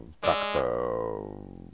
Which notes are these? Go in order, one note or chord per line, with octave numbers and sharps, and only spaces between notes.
G#3 D5 E6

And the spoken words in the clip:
так-то,